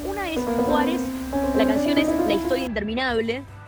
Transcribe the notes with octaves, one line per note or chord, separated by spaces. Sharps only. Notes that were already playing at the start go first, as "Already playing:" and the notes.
Already playing: D4
B3
A#3
B3
C4
C#4
C4
C4
C#4
D4
E4
D#4
E4
F4
E4
F4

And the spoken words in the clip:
Una es Juárez. La canción es La historia interminable.